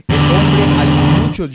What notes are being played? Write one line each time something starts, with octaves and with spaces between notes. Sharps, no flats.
E2 D3